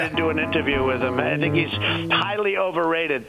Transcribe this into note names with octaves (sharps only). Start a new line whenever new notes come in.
F#2 A2
F2
F#2
F2
F#2 B2
F#2
D3
G#2
G2
G#2
G#2 E3
A#2